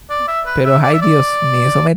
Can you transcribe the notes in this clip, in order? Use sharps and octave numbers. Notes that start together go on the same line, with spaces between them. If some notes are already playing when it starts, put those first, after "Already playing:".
D5
E5
B4
E5
D5
E5
D5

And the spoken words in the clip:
Pero ay Dios mío, eso me